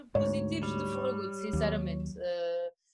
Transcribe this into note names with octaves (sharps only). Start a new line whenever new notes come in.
D2 G#2 C#5
G3
D#2 F#3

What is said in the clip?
positivos de Ferragudo, sinceramente. Uh,